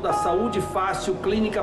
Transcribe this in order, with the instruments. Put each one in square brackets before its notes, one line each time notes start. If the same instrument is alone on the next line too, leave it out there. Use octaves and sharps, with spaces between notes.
[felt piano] G#5 D#6